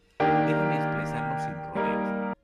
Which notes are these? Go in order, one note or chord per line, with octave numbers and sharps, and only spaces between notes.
D#3 A#3 D4 G4 A#4
G3 A#3 D#4 A#4